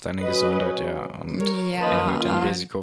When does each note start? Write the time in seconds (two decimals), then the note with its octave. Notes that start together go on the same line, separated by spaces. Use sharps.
0.19 F#3 C#4 B4 D#5
1.39 A#4 C#5
1.79 D#3 A#3 C#4 B4 D#5
2.20 F4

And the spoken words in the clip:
deine Gesundheit, ja. Und Ja, erhöht dein Risiko